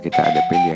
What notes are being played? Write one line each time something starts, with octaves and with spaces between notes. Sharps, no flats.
F#5
F5
F#5
G5